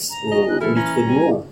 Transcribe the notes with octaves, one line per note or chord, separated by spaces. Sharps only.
A#5
F#4 D#5
D#4 F#6
E3 E4 A4 F6
C#4 A#5
G3 G#5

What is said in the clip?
au, au litre d'eau.